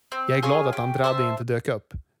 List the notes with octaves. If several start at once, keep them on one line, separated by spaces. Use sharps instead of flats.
C4
F4 G#4 C#5
G4
C5 E5 A5